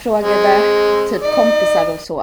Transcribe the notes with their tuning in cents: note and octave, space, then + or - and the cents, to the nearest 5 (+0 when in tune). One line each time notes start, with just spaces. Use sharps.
G#3 +0 C4 +25
D#4 +0 D5 +45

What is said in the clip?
frågade typ kompisar och så